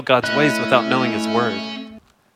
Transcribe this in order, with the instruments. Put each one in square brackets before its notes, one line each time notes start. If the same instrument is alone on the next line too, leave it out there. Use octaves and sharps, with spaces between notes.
[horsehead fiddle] A3 [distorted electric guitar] C#4 [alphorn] E4 [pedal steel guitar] D#5 B5 F#6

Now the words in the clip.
God's ways without knowing His Word.